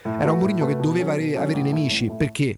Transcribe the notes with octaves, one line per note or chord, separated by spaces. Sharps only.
A2
A3 F#4 B4
A2
A3 F#4 B4
B2
F#3 C#4 A4 C#5
B2
F#3 C#4 A4 C#5
A1
A2 A3 E4
A1
A2 A3 E4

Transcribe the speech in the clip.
era un Mourinho che doveva avere i nemici, perché?